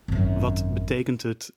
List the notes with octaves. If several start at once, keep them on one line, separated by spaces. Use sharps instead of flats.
G#1 F#2